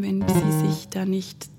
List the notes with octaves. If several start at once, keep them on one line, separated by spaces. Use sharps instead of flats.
F#2
F#3
F3
D#3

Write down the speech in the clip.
wenn sie sich da nicht